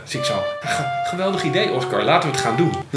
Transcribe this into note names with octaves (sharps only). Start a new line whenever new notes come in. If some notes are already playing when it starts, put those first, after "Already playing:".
D5
F5
F#4
G4